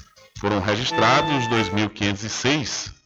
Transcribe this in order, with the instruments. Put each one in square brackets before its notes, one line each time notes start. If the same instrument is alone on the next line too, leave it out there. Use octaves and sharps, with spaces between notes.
[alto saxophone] E3 [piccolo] A5
[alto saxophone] A4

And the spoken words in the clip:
Foram registrados 2.506,